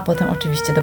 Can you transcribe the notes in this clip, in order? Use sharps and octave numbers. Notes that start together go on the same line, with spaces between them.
B4
B4
A#4
A4
A#4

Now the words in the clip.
potem oczywiście do